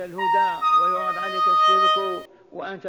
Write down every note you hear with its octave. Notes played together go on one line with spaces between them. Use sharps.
A#5
D#6
D#5